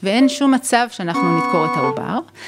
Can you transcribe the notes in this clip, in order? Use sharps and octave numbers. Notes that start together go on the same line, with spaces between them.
D5
B3 C#4 C#6
A4 A5